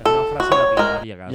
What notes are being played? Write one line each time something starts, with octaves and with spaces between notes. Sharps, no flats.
A4
F#4
C#5
G#3 A#4